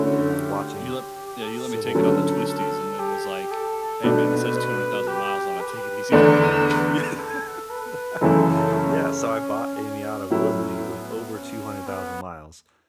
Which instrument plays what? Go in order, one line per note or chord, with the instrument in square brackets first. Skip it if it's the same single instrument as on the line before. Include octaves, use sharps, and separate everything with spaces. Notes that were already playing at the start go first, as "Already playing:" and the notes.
Already playing: [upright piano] D3 A3 C#4 E4 [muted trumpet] F#4
[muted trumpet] G4
A4
[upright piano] D3 F#3 A3 C#4
[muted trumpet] A4
G4
A4
[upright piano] B2 A3 D4 [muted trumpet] B4
[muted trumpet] B4
G4
B4
[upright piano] E2 D3 A3 D4 [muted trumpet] B4
[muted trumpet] A4
B4
[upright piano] F#2 C#3 E3 A3 E4 [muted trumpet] A4
[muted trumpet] C#4
C#4
[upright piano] A2 F#3 A3 E4
[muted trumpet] B3
C#4
B3